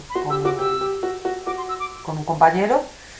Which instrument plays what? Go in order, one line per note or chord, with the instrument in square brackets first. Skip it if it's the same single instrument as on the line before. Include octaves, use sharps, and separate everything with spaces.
[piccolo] B5
[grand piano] F#4 [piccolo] C6
[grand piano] G4 [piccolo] E6
[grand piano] F#4 [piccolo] D6
[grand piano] G4 [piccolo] E6
[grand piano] G4
F#4
F#4
[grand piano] F#4 [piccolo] D6
[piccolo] C6
E6
D6